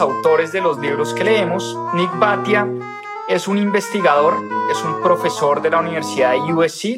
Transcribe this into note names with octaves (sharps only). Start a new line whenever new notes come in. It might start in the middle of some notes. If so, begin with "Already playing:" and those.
Already playing: A2
C5
A#4
E4
A#2 D#4
E4
F4
F#4
B2 G4
B2
G#4
G#4
A4
A#4
B4
A#4
C5
C#5
G#2 C5
A2 B4
G4
F#4
F4
B3
A3
G#2 G#3
A#3
B3
A#3
B3
C4